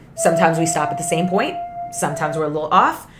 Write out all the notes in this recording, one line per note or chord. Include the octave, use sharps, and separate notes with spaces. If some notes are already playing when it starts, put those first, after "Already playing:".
E5
F5
E5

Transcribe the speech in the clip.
Sometimes we stop at the same point. Sometimes we're a little off.